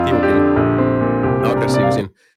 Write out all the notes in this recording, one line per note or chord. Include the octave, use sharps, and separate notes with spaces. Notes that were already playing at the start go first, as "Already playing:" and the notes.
Already playing: F2 F4
D4
G4
D3
A#1
C4
A#2
C2 G4
G4
D4
A#4
C3
D5
F5